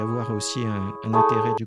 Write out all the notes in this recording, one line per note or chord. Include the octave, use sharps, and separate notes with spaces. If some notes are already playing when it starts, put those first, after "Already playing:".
Already playing: E4 G#4 C#5
A3 E4 G#4